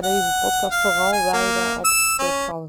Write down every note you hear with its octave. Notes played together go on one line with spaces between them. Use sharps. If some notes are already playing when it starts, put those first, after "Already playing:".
F#5
F5
G#5
A#3
E6
C#4